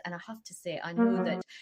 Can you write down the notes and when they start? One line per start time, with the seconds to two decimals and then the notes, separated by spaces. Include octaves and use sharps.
0.96 A#3
1.14 F#3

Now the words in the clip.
And I have to say, I know that